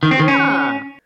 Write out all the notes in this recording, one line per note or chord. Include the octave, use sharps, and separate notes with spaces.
D#3
C4
D#3
C#4